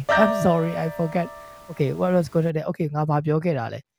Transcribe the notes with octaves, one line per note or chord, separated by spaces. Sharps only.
D5 E5 A#5 E6 G6 A#6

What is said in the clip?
i'm sorry i forget Okay what was good at okay ငါဘာပြောခဲ့တာလဲ